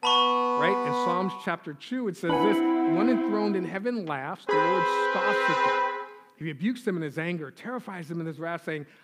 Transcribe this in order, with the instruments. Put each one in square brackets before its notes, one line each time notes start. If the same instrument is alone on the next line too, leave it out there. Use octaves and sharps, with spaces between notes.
[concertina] B3 B4 [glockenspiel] A5 B5 C#6
[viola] C4 [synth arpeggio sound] D4 B4 G#5 [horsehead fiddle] E4 [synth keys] F#5 B5
[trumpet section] C4 B4 C5 [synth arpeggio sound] G#4 B5